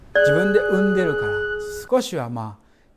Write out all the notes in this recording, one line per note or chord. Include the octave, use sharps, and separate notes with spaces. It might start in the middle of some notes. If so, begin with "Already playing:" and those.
G#4 D5 F#6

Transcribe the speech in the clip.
自分で産んでるから少しはまあ